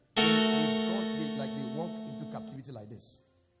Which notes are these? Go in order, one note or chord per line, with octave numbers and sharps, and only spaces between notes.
A3 F#4 A4 A#4